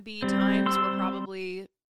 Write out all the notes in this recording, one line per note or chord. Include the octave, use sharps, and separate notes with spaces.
G3 C4
C6 E6